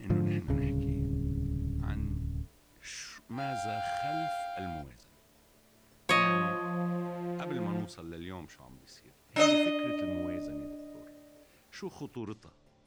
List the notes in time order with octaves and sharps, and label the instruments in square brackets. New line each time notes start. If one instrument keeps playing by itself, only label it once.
[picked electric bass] G#2 D3 F3
D1 C2 C#3
[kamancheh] F5 G5
[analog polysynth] F3 [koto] C#5 D#5
[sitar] D4 D#5